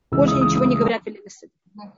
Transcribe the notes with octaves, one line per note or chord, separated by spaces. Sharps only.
C#2 C#3 E3 G#3 E6
D#6
D#6
D#6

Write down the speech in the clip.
Больше ничего не говорят в Лейл.